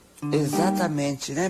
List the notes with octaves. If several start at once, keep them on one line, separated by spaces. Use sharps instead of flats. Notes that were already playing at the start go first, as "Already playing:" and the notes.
D3
G3 A#3 D#4 G4